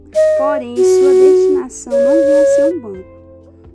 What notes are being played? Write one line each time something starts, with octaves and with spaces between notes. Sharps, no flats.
D#5
F#4
C#5